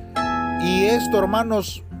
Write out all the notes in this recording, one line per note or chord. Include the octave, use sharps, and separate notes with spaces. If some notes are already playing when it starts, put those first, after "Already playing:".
E2 E5 G#5 A5